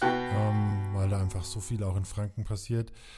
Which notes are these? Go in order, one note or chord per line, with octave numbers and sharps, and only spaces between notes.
B2 F#4 B4 G5 A5 F#6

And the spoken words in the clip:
ähm, weil da einfach so viel auch in Franken passiert.